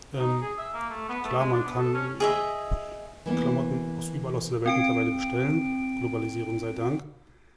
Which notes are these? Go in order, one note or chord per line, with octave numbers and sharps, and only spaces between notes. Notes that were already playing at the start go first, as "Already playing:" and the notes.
D#4
G#4
E5
A#3
A3
B3
A3
G#3
D4
B3
A4
C#4
G#4 D#5 E5
E3 A#3 B3 E4
C4 G5 D7